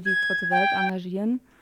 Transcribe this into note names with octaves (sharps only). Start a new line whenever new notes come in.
G#6
G5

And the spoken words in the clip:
die Dritte Welt engagieren